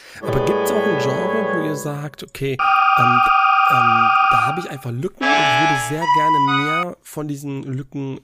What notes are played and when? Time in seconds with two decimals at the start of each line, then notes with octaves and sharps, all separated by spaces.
0.23 A2 G3 G#3 B4 C#5
2.59 G5 D6 D#6 F6
5.22 D3 E5 G#5
6.02 B5
6.48 F#5 D#6